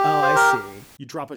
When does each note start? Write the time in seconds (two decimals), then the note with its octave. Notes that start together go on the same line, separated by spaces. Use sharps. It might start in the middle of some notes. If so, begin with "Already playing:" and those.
Already playing: G4
0.22 C5
0.36 A#4